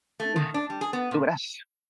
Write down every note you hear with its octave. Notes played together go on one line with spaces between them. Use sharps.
A3
D#3
D4
G3
G#4
B3
A#2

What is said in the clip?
Tú verás.